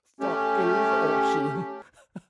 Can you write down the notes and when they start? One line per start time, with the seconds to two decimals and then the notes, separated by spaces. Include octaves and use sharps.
0.20 A3 C#4 G4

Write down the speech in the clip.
for 11 år siden.